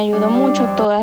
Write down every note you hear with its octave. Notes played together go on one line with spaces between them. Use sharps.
G3 D4
D4
G3 D4
F2 D4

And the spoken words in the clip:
ayudó mucho, todas